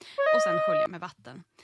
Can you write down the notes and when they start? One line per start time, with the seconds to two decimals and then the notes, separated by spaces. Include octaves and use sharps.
0.18 C#5
0.26 D#5